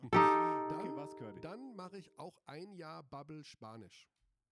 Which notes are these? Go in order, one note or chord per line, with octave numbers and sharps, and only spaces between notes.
D#4 G4 A4